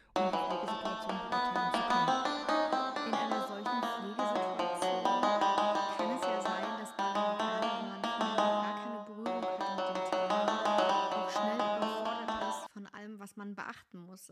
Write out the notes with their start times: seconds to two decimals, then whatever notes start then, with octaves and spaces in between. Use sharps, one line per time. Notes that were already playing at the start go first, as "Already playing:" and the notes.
0.16 F#3
0.33 E3
0.50 F3
0.68 A3
0.85 A3
1.09 A#3
1.32 B3
1.56 B3
1.74 A#3
1.90 B3
2.08 C4
2.25 D4
2.49 C#4 D#4
2.72 C4
2.96 D4
3.13 C#4
3.31 C4
3.66 B3
3.83 A#3
4.19 G#3
4.35 F#3
4.59 F3
4.82 F#3
5.05 G3
5.23 G#3
5.41 G3
5.58 G#3
5.75 G3
5.99 F3
6.22 F#3
6.45 A3
6.63 A#3
6.99 G3
7.15 G#3
7.40 A3
7.62 A#3
8.04 A#3
8.21 A3
8.38 G#3
9.26 F#3
9.42 F#3
9.61 G3
9.78 F#3
9.95 F#3
10.12 F#3
10.30 G#3
10.48 A3
10.65 G#3
10.78 F#3
10.89 G3
11.12 F#3
11.36 G#3
11.59 G#3
11.82 A3
12.05 A#3
12.28 A3
12.41 G3